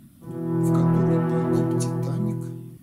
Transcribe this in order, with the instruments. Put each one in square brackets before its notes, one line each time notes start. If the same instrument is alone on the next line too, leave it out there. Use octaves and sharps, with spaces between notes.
[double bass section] B2 E3